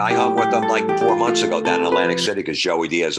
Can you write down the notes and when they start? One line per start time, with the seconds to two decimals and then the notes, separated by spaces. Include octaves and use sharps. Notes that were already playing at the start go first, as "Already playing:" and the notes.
Already playing: B1
0.11 A2 G4
0.38 G4
0.49 G3
0.62 A4
0.88 E2 G4
1.01 G4
1.08 F4
1.27 A3 F4
1.65 C3 A4
1.92 B4
2.04 F3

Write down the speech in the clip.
I hung with him like four months ago down in Atlantic City because Joey Diaz